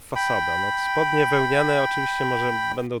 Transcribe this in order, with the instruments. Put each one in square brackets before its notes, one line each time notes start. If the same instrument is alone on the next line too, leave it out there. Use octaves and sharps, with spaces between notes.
[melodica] G5 B5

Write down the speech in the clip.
fasada. No, spodnie wełniane oczywiście może będą